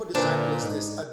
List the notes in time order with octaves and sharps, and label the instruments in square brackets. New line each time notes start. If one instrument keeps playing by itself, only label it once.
[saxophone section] A#2 [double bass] D3 [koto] D4 [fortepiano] B4 C5
[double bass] G#2 D#4